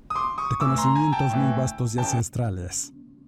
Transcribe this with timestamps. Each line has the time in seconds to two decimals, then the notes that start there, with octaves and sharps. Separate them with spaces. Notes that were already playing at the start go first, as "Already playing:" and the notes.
0.10 D#6
0.16 C6 D6
0.38 C#6 D#6
0.61 A2 E3 D6 E6
0.78 A#5 C6
0.95 G#5 A#5
1.12 G5 A5
1.30 A2 E3
1.98 C#3 E3 G5 A5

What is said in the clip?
de conocimientos muy vastos y ancestrales.